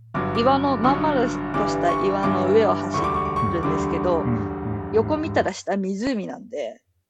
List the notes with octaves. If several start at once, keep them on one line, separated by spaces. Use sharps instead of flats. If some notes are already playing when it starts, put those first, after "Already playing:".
G1 G2 F#3 D6
D6
G1 G2 F#3 C#6
G1 G2 E3 G3 D6
C#6
G1 G2 E3 G3 D6
E1 D2 D3 G3 C#6
D6
C#6
D6
C#6
E1 D2 D3 G3 D6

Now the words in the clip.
岩の、まん丸とした岩の上を走るんですけど、横見たら下湖なんで、